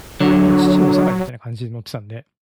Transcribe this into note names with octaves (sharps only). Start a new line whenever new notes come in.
D3 F#3